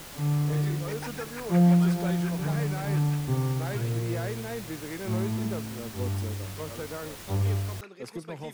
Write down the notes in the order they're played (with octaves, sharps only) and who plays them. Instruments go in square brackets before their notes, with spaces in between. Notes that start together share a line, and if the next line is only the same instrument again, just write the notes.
[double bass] D3
F3
F3
D3
D3
C3
A#2
A2
G2
G2